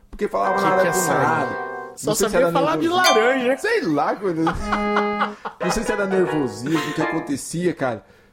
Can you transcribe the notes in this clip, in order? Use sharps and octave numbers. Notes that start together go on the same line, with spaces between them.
C3 B3 F#4 G4 A#4 C5
E5 F#5 G5 C6 D6
G#3 G#4
B4 C5 D#5 E5 G#5
B4 G#5 B5
A4 A#4 D#5 F#5
F#4 A#4 B4 G#5 A#5
F4 A4 A#5 C6 D#6 E6
E4 F4 D5 D#5 G#5 A5